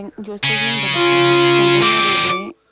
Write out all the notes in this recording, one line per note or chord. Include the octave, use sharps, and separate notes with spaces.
C#3 C#4
F4
D3 C4 D6